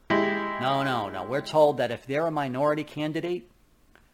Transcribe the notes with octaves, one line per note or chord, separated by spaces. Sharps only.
G#3 E4 G4